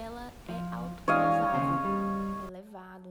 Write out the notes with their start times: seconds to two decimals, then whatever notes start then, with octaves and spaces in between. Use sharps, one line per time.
0.49 F3
1.08 E3 G#3 D4 C#5 D#5 F5
1.53 D#2 C#3 C4
1.85 G3